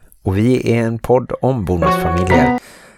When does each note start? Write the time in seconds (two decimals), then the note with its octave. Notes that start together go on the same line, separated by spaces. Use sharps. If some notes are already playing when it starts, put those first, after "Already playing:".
1.82 F3 F#4 C#5 C#6
2.30 C3 B3 A#5 B6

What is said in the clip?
och vi är en podd om bonusfamiljer